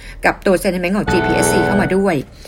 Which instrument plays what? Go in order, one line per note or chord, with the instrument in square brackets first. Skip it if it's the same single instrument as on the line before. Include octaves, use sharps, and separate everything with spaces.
[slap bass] B1 G#2 [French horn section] E2 [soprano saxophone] A4 [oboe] F#5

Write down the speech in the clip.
กับตัว sentiment ของ GPSC เข้ามาด้วย